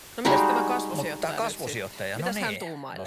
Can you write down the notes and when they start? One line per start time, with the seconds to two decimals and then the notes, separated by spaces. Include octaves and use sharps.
0.25 G3 G#3 D#4 F#4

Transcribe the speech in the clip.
No mitäs Mut, tämä kasvusijoittaja Tämä kasvusijoittaja, no niin, hän tuumailee?